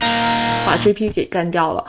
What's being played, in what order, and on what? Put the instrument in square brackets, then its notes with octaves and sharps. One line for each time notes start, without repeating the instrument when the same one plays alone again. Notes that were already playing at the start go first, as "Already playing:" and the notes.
[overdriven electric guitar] A#2 D#4 [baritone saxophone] A#3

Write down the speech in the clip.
把 JP 给干掉了。